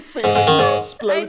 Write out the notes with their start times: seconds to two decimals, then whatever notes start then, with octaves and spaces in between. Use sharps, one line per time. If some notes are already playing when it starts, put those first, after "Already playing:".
0.24 G#2
0.36 G#2
0.47 D#3
0.59 G#2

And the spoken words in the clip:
feelings exploding